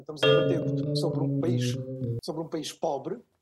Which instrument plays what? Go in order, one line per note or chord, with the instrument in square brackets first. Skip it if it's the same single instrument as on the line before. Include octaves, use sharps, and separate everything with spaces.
[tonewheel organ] C#3 [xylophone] A4 C5 D#5
[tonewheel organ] D3
C#3
D3
C#3
D3
C#3
B2
C3
A#2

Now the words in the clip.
Estamos a debater sobre um país, sobre um país pobre,